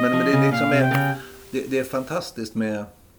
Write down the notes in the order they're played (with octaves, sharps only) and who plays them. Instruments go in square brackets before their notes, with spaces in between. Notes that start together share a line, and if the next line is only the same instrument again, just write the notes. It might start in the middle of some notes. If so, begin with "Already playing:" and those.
Already playing: [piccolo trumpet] D#5
[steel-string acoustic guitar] F3
C#3
[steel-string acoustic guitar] A#2 [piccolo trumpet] F5
[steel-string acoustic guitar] C3
[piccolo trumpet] G5
[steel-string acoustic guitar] C#3